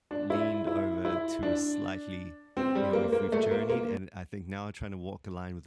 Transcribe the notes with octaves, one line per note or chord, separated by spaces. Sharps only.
D4
E4
E4
E4
D4
C4
G3
A#3
A#3
A3
A#3
A#3